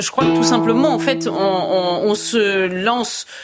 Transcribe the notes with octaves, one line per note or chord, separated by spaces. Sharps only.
E3 A4 F#5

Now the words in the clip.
je, crois que tout simplement, en fait, on, se lance